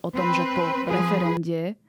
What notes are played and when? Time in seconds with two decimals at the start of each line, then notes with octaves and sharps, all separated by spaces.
0.15 C4 B4
0.87 F3 G#4 B4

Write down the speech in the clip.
o tom, že po referende